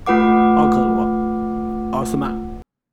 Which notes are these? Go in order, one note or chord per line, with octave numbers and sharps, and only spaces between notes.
A3 F4 B4 F#5 D6